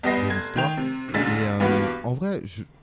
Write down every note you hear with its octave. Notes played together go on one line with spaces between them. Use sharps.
E2 G3 B3 D#5 A#6 C7
F1 G#6
D#3 G5 F7
C3
A#1 F#2 D3 G#3 A6 B6
G2 E3 A#3 B3 F#4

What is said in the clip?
de l'histoire. Et euh, en vrai, je,